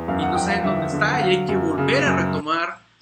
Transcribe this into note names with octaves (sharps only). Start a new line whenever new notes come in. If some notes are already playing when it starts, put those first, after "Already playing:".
Already playing: E2
F#2 F5
F#5
F3 G5
F5
D3 E5
D3
F#5
F#3 F5
F#2
C#3
F#2